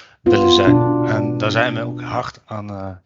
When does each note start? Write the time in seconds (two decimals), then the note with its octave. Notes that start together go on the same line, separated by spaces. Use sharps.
0.26 B3 F4
0.67 B2 D4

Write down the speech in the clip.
willen zijn. En daar zijn we ook hard aan,